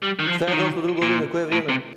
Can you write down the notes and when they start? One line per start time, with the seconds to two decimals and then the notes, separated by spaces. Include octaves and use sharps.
0.02 G3
0.19 D#3
0.27 F3
0.48 F3
0.52 D#3
1.02 A#2
1.52 A2
1.69 C3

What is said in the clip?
Šta je došlo drugo vrijeme, koje vrijeme?